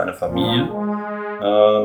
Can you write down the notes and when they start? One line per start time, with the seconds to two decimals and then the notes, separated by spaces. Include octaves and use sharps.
0.23 A#2 F3
0.66 G#3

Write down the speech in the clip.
eine Familie äh,